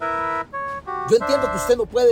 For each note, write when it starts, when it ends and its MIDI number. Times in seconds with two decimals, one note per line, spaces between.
0.01 0.41 64
0.01 0.41 70
0.01 0.41 71
0.01 0.41 76
0.53 0.78 73
0.87 1.10 66
0.87 1.10 67
1.21 1.68 62
1.21 1.68 72
1.21 1.68 76